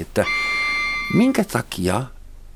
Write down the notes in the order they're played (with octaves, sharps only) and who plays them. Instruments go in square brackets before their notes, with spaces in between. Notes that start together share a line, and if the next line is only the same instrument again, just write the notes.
[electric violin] D6 C7